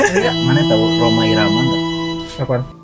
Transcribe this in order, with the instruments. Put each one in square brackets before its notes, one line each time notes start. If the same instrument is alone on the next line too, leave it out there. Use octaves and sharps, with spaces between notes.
[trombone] E3 [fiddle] E5 B5